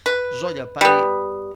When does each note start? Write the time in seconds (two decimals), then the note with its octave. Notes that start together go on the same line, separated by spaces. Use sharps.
0.06 B4
0.81 G3 B3